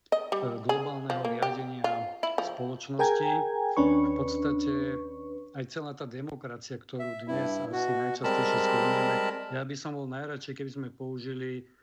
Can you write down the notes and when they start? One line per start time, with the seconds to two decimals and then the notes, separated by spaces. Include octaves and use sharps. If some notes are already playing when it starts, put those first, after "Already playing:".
0.12 D#5
0.32 G3
0.69 G#4
1.10 F3
1.25 A#3
1.42 G4
1.84 F4
2.23 E4
2.38 F3
2.99 G#4 A#4 G5 G#5 A#5 G#6
3.77 D#2 C#4 D4 B4 C#6
6.99 E5
7.27 G2 E4
7.72 B2 F#4
8.24 G3 G#3 C4 A#4 A5 B5